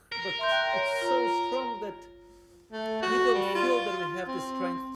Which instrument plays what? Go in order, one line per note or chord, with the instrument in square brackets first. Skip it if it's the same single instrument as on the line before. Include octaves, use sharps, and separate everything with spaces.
[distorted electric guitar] A#4
[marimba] E5 C6 G6
G5 F#6
C#5
F4 A#5
[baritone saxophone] A3
F#4
G3
F4
C4